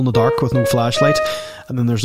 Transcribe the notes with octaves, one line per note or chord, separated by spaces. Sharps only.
A#4
C#5
D#5